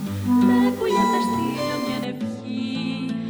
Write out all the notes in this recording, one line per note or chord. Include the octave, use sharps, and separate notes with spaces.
B3
A#3 B5
D5 C6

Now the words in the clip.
Με πουλιά θα στείλω μια ευχή